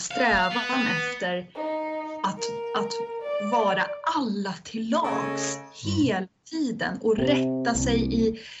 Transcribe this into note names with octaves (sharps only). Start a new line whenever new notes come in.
F5
B3
D#4
A#4
D5
C#3 A3 C#5 D#5
C3
C2